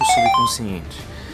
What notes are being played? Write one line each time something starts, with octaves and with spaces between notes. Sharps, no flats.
A5
F#5
F5
G5
C6